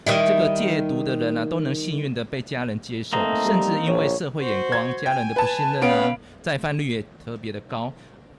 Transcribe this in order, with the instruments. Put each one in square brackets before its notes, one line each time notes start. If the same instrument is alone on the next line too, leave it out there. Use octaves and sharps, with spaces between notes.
[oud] D#3 G3 E4
[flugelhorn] A3 [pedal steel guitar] A#3 C4 D#4 [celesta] A#5
[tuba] G3
[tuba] A#1 [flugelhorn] C#5
[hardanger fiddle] F#4 C5
[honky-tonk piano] G#6
[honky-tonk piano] G5 [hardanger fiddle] G#5
[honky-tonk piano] B4 A5
[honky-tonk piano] B3 C#4 D7 [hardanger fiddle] F5 B5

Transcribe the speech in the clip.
这个戒毒的人啊都能幸运的被家人接受，甚至因为社会眼光、家人的不信任啊，再犯率也特别的高。